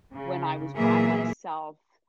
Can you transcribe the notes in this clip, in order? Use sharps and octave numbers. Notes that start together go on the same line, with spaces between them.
C#3
A#2 E3 F#3 A#3 G#4 E5